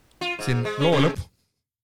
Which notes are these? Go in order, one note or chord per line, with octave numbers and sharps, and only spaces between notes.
F4
G#2
G#3
C#4
C3